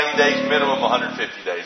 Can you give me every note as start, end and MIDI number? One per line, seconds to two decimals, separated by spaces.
0.13 1.29 26
0.13 0.86 60
0.13 0.86 72
0.13 0.86 73